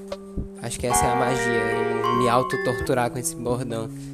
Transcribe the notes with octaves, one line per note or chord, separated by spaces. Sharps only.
A#3 G4 A#4 F#5 G#5 C#6
A#6
G#4
C6 C#6
G4 A6